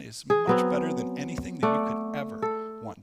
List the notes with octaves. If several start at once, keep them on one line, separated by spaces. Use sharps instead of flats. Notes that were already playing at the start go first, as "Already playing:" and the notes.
G#4
F#3 B3 C4
A3 D5 F#5
A4